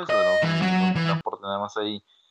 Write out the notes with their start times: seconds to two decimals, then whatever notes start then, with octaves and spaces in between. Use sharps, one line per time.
0.10 D#5
0.43 E3
0.62 F#3
0.96 E3